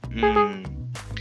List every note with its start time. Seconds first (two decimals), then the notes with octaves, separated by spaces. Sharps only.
0.23 G#4
0.36 G#4